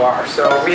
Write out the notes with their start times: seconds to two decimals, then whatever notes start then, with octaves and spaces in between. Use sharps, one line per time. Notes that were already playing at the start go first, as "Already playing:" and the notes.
Already playing: D#3 A#3 D#4
0.45 D#5
0.51 F5